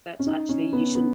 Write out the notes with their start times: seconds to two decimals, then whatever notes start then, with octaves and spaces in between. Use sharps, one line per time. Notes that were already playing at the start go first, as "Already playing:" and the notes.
0.19 C#4
0.26 D#4
0.49 C#4
0.73 B3
0.95 B3